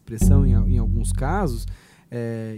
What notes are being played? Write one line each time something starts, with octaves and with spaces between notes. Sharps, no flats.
F1 F#2